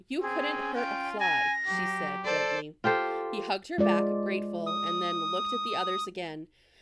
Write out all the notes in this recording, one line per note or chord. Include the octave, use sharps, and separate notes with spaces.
C4 C#4 G#4
F4 G5
G#5 A#6
F#3 G4
A4 C5 D5
F4 G4 A4 C5
G#3 F4 D5
D#6